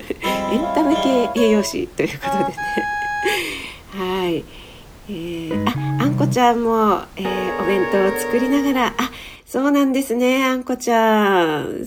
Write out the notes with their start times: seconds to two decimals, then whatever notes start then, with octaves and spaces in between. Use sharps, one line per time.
0.24 F2 G3 G#3 C4 B5 E6
0.62 E4 C#5 F5
0.91 G#2 G3
1.37 E4 C#5
2.24 C#4
2.58 G#5
5.51 G2 G#3 D#4 B4
5.74 C#3 D#4 G#5
6.04 C3 D#3 G3
7.25 D3 B3 G#4 A#4 C#5